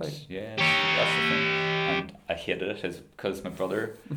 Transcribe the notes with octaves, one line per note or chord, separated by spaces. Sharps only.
G4 C#5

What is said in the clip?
Like, yeah, it's, that's the thing. And I hated it is because my brother,